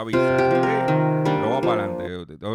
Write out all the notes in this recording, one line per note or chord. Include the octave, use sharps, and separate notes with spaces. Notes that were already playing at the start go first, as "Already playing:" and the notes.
C3 F4
G4
F3 C4
A#4
D#3
G3 A#3 D4
F3